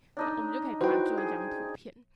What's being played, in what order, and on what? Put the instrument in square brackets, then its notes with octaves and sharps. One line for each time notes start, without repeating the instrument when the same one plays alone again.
[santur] D4 D#4 D#5
[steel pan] E4 F#4 B4 [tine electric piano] C5 G5
[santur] G#4